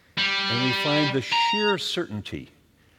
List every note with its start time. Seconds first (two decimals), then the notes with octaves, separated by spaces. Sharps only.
0.18 G3
1.32 A#5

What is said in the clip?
and we find the sheer certainty